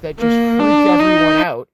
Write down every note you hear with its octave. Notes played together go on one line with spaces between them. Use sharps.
A#3
D4
D#4